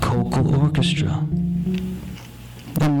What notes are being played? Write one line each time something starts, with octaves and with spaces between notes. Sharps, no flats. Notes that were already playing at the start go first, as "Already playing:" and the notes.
Already playing: F1
F2 F#3
F2 D#3
D3 D#3
F3
D3
D#3
D3 D#3
D2 F3
D2
F#3
D2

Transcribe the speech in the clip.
kokle orchestra. Then